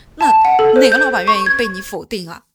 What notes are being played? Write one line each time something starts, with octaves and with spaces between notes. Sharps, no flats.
A5
F#5
A4
C5
G6
C#6
G#6